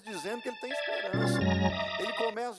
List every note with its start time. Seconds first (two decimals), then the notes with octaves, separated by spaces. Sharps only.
0.07 A5
0.70 D5 E5 A5 G#6
1.13 B2 G3 C#4 F4 A6
1.41 F#2 F#3 G#3 G#5 A#5 A#6
1.70 D#5 E5 A#5 D6 D#6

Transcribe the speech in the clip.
dizendo que ele tem esperança. Ele começa